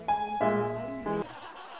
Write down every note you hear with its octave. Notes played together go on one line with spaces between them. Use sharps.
G#5
A#2 G#3 E5
E3 G#3